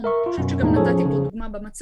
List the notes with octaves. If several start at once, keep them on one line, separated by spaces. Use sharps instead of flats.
A#4 E5 C#6
F4
F#2 B2
E2 A2 G#3 D4 D#4
F3 C#4 G#4 A4 C#5
C#3